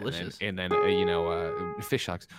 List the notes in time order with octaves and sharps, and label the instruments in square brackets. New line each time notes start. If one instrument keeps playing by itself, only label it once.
[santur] G#4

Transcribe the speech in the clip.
Halibut's And delicious. then, and then uh, you know, uh, fish sucks.